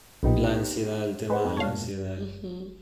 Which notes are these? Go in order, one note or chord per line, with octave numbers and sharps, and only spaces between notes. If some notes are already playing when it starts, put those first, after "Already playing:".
B1 A#2 B3 D#4 G4
G#3 B4 C5 F#5
F2
E1 A#2 C#5 F5 A5